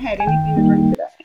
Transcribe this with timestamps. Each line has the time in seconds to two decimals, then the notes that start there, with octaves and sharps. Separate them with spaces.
0.20 G#5
0.27 D#3 G5
0.57 G3 A#3 D#4